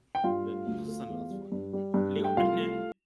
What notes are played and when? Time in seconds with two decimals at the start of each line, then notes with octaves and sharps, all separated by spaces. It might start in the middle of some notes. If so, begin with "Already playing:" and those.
0.15 G5
0.24 G2 F4 F5
0.46 A3
0.66 D2
0.88 A3
1.09 E2
1.30 G3
1.52 G2
1.73 G3
1.94 G2
2.15 A3
2.24 G5
2.37 C2 F4 F5
2.58 A3